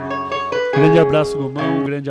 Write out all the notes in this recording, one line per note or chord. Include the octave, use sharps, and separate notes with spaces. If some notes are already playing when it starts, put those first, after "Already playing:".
Already playing: F#2 C#3
C#5
C#5
B4
F#2 C#3 G#3 C#4 G#4
F#2 C#3 G#3 C#4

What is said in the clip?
Grande abraço, Gomão. Grande